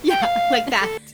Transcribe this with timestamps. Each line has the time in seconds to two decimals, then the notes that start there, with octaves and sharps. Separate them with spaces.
0.10 G5
0.22 F5
0.81 A4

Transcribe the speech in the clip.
Yeah, like that.